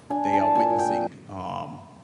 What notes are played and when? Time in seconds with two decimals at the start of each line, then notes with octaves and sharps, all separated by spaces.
0.10 D4 G#5
0.25 D4
0.33 A5
0.41 E3
0.55 A#2 G#5
0.70 A#2
0.79 G5
0.85 A#2